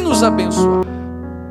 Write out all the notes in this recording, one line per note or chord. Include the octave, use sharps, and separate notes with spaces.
A3 D#4
F#3